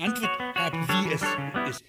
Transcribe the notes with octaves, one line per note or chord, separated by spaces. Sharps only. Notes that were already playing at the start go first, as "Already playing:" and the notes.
B3
F#4 C#5
B3
F#4 C#5
E3
G3 D4 A4 C#5
E3
G3 D4 A4 C#5
C#3
G3 B3 E4